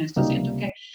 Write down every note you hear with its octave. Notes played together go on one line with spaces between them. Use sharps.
C#2 C3 G3 A#3 D#4 G4